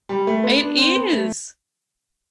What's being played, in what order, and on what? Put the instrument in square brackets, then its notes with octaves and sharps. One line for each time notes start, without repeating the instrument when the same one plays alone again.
[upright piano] G3
A3
B3
D4
C4
B3
A3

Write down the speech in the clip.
It is.